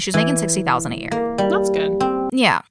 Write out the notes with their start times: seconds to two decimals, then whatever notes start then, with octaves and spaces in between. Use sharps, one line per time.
0.14 E3
1.12 A#3
1.38 G3
2.00 C4